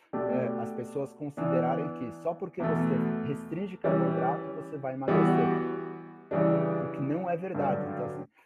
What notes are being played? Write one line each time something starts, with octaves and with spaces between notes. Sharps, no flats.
B2 A3 D4 G4
E3 B3 D4
E2 B2 A3
E3 G3 C#4
E3 G3 B3 F#4
C#3 E3 G3 D4
G2 D3 F#3